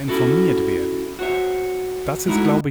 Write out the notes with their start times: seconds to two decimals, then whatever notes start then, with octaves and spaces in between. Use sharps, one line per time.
0.08 C#4 E4 F#4 A4
1.19 F#4 C5 C#5 E5
2.26 G#3 A3 D#4 E4 F#4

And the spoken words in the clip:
informiert werden. Das ist, glaube